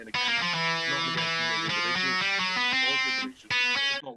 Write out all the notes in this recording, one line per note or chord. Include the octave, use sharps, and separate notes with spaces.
B3
A#3
F#3
F3
E3
E3
F3
F#3
G3
F#3
B3
C4
B3
C#4